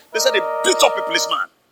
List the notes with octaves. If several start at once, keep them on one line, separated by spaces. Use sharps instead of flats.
A#4 D5 D#5